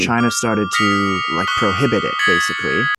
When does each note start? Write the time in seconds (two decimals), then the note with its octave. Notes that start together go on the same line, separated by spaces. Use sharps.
0.18 D6 F6
0.73 D#6 F6 A#6 B6 C#7 F7
1.47 C#6 D#6 F#6 B6 G7
2.19 D#6 G#6 A6 B6 C#7 F#7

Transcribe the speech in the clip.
China started to like prohibit it basically.